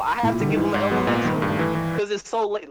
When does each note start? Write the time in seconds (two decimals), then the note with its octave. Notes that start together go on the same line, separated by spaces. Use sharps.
0.23 A2 E4
0.32 A#2
0.40 D3 G3
0.49 D#3
0.56 G#2 E3
0.74 G#2
0.91 F#3 B3
1.07 A#2
1.25 D#3 G3
1.36 A3
1.42 G2
1.48 A3
1.59 E3
1.75 E3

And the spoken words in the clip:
I have to give him an L on that too, because it's so late.